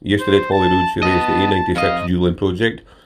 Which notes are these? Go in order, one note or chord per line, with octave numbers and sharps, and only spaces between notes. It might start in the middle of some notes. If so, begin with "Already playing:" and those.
C5
A5
B3 D#5 A5
F2 D#5 F5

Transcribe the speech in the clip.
Yesterday at Holyrood, she raised the A96 dual project